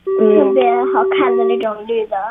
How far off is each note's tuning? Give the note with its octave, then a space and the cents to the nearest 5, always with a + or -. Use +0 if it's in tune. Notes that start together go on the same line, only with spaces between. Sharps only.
G4 -30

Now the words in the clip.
嗯特别好看的那种绿的，